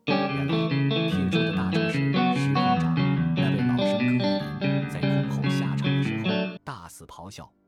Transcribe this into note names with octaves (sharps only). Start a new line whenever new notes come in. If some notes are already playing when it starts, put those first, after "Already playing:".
D3 G3 C#4 G4
C#3
E3 A3
C#3
A3
E3
F#2
E3 A3
F#2
E3 A3
C#3
F#3 B3 F#4
C#3
F#3 B3 F#4
E2
C#3 F#3
E2
C#3 F#3
B2
G3 D4
B2
G3 D4
D2
C#3 G3
D2
C#3 G3
C#2
C#3 F#3
C#2
C#3 F#3
A2
F#3 A3 D4